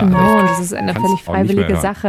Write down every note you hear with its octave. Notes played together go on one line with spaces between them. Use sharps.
C#5 A#5
G#5
A#5